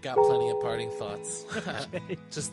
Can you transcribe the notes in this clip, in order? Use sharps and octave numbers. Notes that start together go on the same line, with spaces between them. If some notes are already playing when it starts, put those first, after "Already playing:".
G#4 B4 G5 A#5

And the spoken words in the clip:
got plenty of parting thoughts. Just